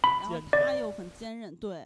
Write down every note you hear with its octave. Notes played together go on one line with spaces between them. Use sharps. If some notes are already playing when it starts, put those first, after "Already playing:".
B5
D5